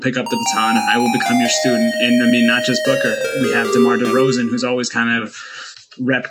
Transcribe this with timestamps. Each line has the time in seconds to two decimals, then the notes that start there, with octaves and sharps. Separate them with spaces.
0.26 A#5
0.46 G5
0.76 G#5
1.00 G#5
1.06 G5
1.22 G5
1.26 F5
1.45 D#5
2.85 C#5
3.05 C5
3.20 C5
3.24 A#4
3.44 G#4
3.65 G4
4.05 G4